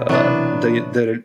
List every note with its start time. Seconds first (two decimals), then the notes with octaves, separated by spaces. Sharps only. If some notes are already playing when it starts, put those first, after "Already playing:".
Already playing: B2 E4
0.09 C3 E3 F#3 B3 D4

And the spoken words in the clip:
да, да,